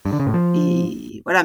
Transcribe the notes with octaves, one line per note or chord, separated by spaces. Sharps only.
G2
D3
C#3
A2
F3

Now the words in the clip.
et voilà.